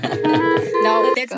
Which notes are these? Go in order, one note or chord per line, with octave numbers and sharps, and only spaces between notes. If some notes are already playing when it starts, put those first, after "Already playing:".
G#4 A#4
D#4
A4 B4
E4
G#4 A#4
F4 A4 B4
A#4 C5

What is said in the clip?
no, Let's that's go.